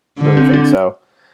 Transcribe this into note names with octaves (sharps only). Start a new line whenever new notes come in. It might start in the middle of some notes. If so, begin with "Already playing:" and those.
D3
C4
D4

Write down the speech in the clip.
really think so.